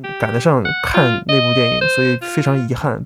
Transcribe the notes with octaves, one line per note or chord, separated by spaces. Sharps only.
G4
F#5
F4
D#5
C5
F4